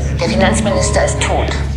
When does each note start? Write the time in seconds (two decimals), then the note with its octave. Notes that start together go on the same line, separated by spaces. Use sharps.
0.25 G3 A3 A#3 D4 E4
0.71 G#4 D#5 B5 C6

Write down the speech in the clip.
Der Finanzminister ist tot.